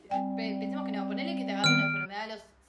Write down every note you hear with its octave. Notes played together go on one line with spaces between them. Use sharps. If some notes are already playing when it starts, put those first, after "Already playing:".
G3 C4 G5 G#5
D#3 B3 F6 D7